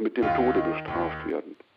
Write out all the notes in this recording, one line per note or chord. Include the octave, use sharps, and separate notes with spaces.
D#2 F4
D#3
D#2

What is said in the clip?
mit dem Tode bestraft werden.